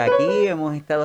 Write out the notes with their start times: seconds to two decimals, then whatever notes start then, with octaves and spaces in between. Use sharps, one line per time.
0.07 B4
0.12 C#5
0.28 B4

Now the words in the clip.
aquí hemos estado